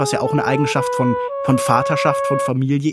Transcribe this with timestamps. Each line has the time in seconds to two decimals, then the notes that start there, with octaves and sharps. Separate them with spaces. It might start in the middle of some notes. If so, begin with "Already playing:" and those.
Already playing: G#4
0.23 A4
0.75 B4
1.29 C#5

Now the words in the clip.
was ja auch eine Eigenschaft von, von Vaterschaft, von Familie